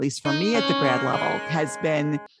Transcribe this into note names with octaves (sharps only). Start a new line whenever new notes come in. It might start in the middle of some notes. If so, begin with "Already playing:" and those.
D#4
C#4
A#3
G#3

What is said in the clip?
least for me at the grad level, has been